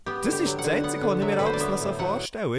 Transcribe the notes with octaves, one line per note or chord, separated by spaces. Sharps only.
B3 G4
D3
G4
F#3
F#5
D3
B3 F#5
D3
F#3 E5
A4
D3 B4
C5
D5
B3 E5
A2
F#3 F#5